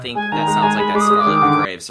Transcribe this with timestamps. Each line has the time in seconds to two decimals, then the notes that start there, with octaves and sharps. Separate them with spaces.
0.15 G#3 G#5
0.32 D#3 A#5
0.47 G#3 A#5
0.63 G#3 G#5
0.78 G#3 B5
0.95 G#3 D6
1.01 D#6
1.10 G#3
1.21 D6
1.27 D#3
1.42 D3